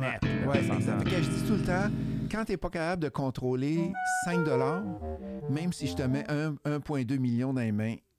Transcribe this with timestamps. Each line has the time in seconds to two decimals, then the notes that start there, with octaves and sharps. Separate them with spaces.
0.22 F1 G2 A3
0.53 A2 C3 E3 F#3
1.05 A1 C3 D#3
3.75 G3
3.94 F#5
4.31 A#4
4.50 A#4
4.82 G#2
4.98 D#2
5.17 C2
5.40 D3
5.77 F2
6.09 A3